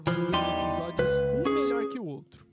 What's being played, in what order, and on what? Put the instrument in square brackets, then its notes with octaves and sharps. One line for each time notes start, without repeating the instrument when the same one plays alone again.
[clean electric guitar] E3 F3
E2 E3 G3 D#4 G4 C6
C#2 B4
C#4 G#4